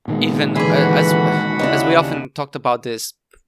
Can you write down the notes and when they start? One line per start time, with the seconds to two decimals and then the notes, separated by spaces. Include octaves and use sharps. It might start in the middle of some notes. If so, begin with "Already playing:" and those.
0.08 A#2 D#3 G#3 B3
0.56 D3 E3 G#4 G#5 B5 C6
0.75 F#4 F#5 B5
1.59 D#2 C#3 D4 E4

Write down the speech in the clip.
even uh, as as we often talked about this,